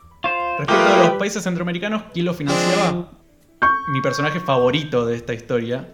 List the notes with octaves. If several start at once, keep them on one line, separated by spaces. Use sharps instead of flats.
F4 C5
G3 A3 A#3 F4 G4 B4 G5 D#6
F3 G#3 C4 D4
C#6 G6